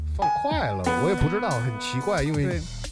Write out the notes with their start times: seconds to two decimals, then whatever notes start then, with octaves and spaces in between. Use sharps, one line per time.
0.22 G#5
0.86 B3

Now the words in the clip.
放快了，我也不知道，很奇怪，因为对